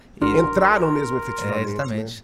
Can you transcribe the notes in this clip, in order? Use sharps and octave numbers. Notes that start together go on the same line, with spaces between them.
A1 D4 F#4 A#4 C6